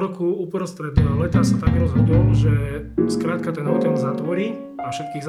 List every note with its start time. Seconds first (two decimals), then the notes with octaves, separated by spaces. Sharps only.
0.97 F#2 A#2 D#3 E3
1.34 A#2 G3 G#3 C4
1.66 F2 C3 A#3
1.95 A2 F#3 A#3 B3
2.10 B1 A2 C#3 D4
2.97 A#2 E3 G#3
3.65 F#3 G#3 A#3 C#4 C5 C#5
4.25 C#4
4.79 F5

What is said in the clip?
roku uprostred leta sa tak rozhodol, že skrátka ten hotel zatvorí a všetkých